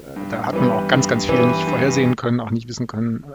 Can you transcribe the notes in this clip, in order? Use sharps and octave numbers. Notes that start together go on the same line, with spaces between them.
G2
E3 G3 B3
G2
E3 G3 B3
G2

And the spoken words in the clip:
Äh, da hat man auch ganz, ganz viel nicht vorhersehen können, auch nicht wissen können,